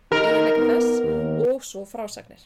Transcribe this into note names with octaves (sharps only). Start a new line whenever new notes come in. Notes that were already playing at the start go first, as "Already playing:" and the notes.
D#4 A#4
B3
D#2